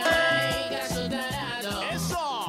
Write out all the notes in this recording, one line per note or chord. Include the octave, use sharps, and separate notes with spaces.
E4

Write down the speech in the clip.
Ay. ¡Eso!